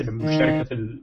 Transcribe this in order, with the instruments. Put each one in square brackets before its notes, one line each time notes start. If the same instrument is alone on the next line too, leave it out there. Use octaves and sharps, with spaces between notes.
[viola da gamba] D#3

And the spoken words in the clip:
اللي مشتركة